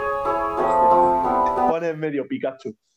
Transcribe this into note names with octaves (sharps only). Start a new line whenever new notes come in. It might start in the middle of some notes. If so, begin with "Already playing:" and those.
Already playing: G#4 C#5
E4 G#4 C#5
F3 A3 C4 F4
F3 A3 C4 F4
G3 B3 E4
G3 B3